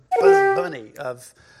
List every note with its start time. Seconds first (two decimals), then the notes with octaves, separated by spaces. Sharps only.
0.12 F#5
0.17 A#4
0.23 G4